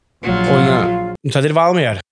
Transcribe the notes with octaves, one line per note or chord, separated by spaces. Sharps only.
A#1 F#3 F4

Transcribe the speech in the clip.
Un uh, tad ir Valmiera.